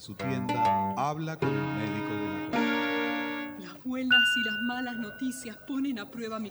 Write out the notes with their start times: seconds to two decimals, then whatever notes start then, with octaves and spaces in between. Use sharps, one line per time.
0.20 G2
0.49 D4
0.65 G2
1.42 C#3 D#4
2.53 A#3 D4 A#4 C#5
4.11 F#6 F7